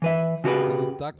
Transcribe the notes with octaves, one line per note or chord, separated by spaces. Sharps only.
E3 B4 E5
C#3 F#4 G4 B4